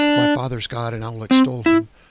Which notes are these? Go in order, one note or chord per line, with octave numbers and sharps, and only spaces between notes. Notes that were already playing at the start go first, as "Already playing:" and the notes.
Already playing: D4
C4
E4